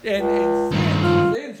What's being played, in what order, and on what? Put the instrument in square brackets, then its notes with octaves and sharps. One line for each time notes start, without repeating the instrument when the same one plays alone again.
[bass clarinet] C#2
[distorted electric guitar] G2 D#3
[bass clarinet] F4